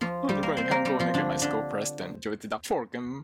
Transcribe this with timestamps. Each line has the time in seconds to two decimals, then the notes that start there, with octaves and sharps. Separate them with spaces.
0.01 F3 F4
0.29 G3 G4
0.43 A#3 A#4
0.57 C4 C5
0.71 A#3 A#4
0.85 G3 G4
1.00 F3 F4
1.14 D3 D4
1.42 D3 D4